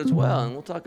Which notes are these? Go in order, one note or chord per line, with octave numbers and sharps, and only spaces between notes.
C4
E3
C3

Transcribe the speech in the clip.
as well, and we'll talk